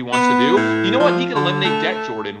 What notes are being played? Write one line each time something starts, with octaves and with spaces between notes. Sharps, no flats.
B3
A2
F3
D3
A3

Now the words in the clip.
wants to do. You know what? He can eliminate debt, Jordan,